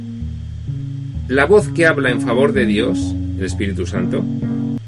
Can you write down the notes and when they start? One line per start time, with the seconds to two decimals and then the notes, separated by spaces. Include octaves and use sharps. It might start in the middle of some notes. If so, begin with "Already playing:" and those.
Already playing: A#3
0.21 D#2
0.68 C#3
1.14 D#2
1.61 C#3
2.08 C#3 C#4
2.31 A#3
2.55 D#2 G#3
2.78 C#4
3.01 F2
3.48 F2
3.95 C#3 A#3
4.42 C#3 A#3